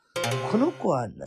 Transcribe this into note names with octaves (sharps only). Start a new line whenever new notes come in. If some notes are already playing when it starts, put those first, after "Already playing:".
F3
A#2
C3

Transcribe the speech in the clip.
この子は、